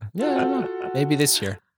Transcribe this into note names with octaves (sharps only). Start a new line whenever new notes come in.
F4 F#4 A4 F#5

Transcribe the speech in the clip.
Yeah, I don't know. Maybe this year.